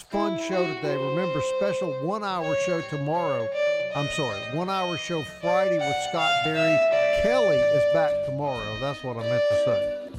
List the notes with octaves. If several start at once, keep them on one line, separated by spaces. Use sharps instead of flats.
E4
F#4
C5
C#5
C#5
D5
D#5
D#5
D5
F#5
F5
E5
D5
D#5
D5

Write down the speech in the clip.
Fun show today. Remember, special one hour show tomorrow. I'm sorry, one hour show Friday with Scott Berry. Kelly is back tomorrow. That's what I meant to say.